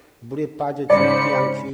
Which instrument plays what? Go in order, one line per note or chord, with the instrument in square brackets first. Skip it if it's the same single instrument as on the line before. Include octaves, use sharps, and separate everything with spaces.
[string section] G#2 C#3 C#7 [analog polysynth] C5 B5 [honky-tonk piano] D5